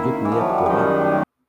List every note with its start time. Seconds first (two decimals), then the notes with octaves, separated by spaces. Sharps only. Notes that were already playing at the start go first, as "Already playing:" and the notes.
Already playing: D#3 A#3 C#4 E4
0.25 E3
0.32 F3
0.41 F#3
0.49 G3
0.58 F3
0.66 F#2 D#3 F#3 G3
1.01 A3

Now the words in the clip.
yo pudiera probar